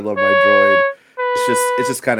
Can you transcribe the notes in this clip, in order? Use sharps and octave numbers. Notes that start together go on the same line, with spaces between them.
C#5
B4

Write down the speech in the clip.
love my droid. It's just it's just kind